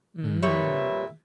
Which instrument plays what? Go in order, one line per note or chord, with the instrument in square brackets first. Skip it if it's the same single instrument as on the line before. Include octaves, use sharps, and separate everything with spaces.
[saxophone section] F2 A#2 E5 [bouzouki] G3 B4 C#5